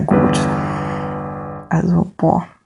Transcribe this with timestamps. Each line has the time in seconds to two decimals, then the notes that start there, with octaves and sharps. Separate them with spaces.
0.11 G1 E2 B4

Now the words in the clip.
gut. Also, boah,